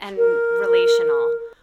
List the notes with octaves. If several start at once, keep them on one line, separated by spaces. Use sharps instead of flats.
A#4